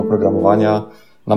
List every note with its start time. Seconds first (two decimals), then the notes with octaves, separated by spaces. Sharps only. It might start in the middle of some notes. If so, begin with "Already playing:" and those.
Already playing: A3
0.22 E3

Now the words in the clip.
oprogramowania na